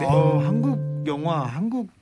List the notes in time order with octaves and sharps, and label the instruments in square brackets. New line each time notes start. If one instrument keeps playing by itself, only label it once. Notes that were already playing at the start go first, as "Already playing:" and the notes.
[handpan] D3 C5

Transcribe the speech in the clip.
어우, 한국 영화, 한국